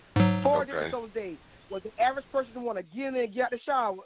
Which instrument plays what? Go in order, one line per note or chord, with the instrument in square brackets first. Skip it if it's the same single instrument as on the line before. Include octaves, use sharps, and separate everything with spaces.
[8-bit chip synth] G#2 F#3